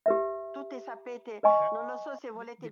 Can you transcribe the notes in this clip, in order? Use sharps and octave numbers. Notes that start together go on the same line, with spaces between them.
G4 B4 E5
B4 D#5 G#5 C#6